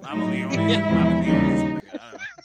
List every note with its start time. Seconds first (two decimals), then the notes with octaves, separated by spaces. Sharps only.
0.13 A2 F#3 D#4
0.51 G#2 E3 G3 E4
0.89 E2 C3 F3 G#3
1.27 D#2 C#3 E3 G3 D#4